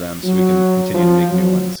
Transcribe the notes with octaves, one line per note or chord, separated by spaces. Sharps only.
F#3
F3
F#3